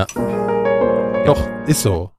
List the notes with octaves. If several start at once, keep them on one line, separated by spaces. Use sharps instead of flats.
A#1 A#2 G3 A#4
G#4
A#4
C#5
A#1 A#2 G3 C5
C#5
C5
C#5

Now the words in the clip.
Ja. Doch, ist so.